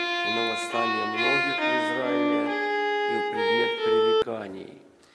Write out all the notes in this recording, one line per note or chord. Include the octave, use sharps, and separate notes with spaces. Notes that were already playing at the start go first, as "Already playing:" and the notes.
Already playing: F4
F#4
F4
D#4
D4
G#4
A#4
A4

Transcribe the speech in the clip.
и на восстание многих в Израиле, и в предмет пререканий.